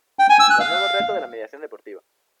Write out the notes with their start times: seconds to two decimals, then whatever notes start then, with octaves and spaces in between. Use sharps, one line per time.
0.19 G5
0.29 G#5
0.40 E6
0.50 F#6
0.60 F5